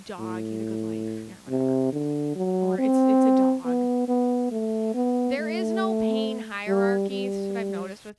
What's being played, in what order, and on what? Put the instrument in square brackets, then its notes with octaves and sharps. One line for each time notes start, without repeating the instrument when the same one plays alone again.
[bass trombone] A2
C3
D3
F#3
C4
B3
B3
A3
B3
A3
G3
G3